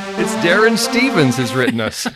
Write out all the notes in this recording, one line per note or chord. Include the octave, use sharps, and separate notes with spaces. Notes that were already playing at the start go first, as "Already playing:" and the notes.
Already playing: G3
A3
A#3
C4
C4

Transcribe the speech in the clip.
It's Darrin Stephens has written us.